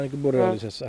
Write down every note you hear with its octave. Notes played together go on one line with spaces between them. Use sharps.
F#3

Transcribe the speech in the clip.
niin boreaalisessa